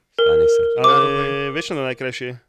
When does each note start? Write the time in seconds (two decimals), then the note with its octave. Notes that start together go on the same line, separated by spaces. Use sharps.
0.19 A#4
0.84 D6